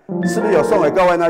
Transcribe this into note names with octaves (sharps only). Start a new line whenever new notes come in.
F3 G3
F#3 A#3 E4 F4 A6
E4 G#4 A#4 C5 G#5
A4 B4
A#3 D#4 F#4